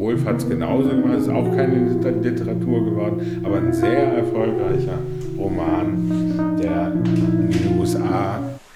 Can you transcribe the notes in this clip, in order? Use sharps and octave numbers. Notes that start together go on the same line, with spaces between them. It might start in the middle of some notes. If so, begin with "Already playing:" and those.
Already playing: E4
C3 D#3
A#3
B3
C4
D4
D#4
G#4
A#2 F3
F4
F#4
G4
F4
E4
E4
A#2 F3
F4
E4
F4
D#4
B2 E4
F4
F4
G#4
G4
F#4
C3 D#3
E4
D#4
E4
D#4
A2 F3
D#4
D4
D#4
D4
A#2 F3 E4
D#4
E4
D4
F4
F4
D#4
D4
B2 C#4
C#4